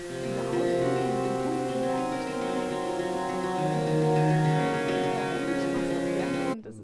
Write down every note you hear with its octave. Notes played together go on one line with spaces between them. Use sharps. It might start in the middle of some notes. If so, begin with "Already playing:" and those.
Already playing: F3
C3
A#3
F4
F3
C3
F#4
C4
C5
C4
F#4
C4
C4
F#3
D#4
A#4
C4
F#3
C4
F#3
F4
F#3
C4
F#3
F#3
D#3
A#3
D#3
F#3
D#3
F#3
C#3
A#3
C#3
F#3
C#3
G#3
F3
C#4
F3
G#3
F3
G#3
C#3
C4